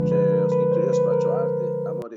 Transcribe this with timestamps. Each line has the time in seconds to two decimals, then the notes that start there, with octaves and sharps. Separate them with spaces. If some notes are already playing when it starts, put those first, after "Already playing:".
Already playing: D3 F3 G#3 B4
0.12 B4
0.32 A#4
0.52 B4
0.72 C5
0.93 B4
1.12 A#4